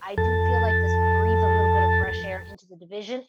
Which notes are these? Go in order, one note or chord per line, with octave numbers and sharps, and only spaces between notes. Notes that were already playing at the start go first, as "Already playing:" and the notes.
F2 A4 A5